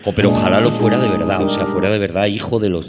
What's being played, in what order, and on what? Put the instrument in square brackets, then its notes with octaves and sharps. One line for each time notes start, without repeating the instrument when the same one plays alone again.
[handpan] A#2 G#3 D4 G#4
G#3 D#4 G#4
G3 D4 G4 A#4